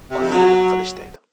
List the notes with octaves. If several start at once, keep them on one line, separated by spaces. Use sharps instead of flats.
C3
F2
F#3